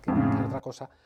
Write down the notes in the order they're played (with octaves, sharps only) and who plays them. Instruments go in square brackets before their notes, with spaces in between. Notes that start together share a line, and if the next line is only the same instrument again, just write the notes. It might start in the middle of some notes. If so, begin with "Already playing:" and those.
[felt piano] F2
A2
C#3